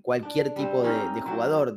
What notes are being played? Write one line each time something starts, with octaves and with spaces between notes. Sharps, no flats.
D4
G3 C4
A#3 C4 C#4 D#4
F#3 C4